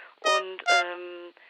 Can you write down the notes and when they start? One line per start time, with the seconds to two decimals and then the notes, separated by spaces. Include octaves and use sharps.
0.25 D#5
0.67 F5